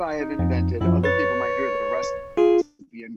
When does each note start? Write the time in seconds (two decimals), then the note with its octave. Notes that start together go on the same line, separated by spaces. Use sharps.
0.20 D#4
0.39 F2
0.81 F#2 F3 E4
1.04 B4 C#5 A6
2.37 F4 G#4